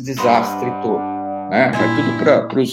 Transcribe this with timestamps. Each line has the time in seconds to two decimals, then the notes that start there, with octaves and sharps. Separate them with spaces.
0.18 G2 D4 B4 C5 D#5 F#5
1.73 A#2 E4 G4 C5 G#5